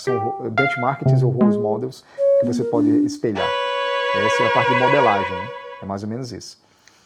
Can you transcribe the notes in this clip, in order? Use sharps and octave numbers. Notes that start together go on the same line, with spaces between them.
G4
F5
C3
G#3
C#5
B3
A#4
D4
B4 C#5